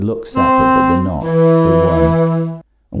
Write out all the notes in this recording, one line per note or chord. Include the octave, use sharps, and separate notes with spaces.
C4
E3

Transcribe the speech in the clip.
look separate, but they're not. They're one. And